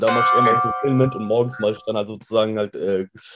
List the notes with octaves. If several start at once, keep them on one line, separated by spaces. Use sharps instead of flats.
C5 D5 F5 F#5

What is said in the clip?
Da mache ich eher mein Fulfillment und morgens mache ich dann halt sozusagen halt äh,